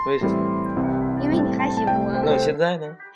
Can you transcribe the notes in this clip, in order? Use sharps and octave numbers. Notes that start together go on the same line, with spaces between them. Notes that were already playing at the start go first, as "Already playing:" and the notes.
Already playing: C6
A2 E3 G3 C4 E4
C2 C3 E3 C4
A2 G3 C4
A5
A5
C2 C3 A3 G5
C5
A4
C5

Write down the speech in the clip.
为什么呀？因为你害羞啊。那我现在呢？